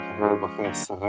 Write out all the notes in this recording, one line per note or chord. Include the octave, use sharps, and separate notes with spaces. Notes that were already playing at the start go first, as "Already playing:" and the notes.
Already playing: F3 G#3 C#4 F4
G#2
D3 F#3 A#3 D#4 G4